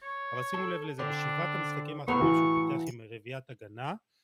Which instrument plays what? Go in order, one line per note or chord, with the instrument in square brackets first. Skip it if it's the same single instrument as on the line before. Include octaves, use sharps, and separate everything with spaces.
[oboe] C#5
[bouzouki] A4
[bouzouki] D3 C4 [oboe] D4
[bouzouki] A2 F#3 F5 [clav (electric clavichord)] B3 B4 [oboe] C#6
[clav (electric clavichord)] E3 F#4